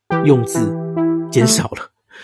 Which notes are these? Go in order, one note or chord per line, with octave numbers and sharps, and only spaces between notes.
E3 G4
E3
E4
A3